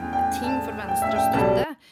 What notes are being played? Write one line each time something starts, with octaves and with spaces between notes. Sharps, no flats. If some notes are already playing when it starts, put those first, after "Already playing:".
Already playing: E2 G5
G5
A5
G5
E5
G5
B1 B2 G3 A5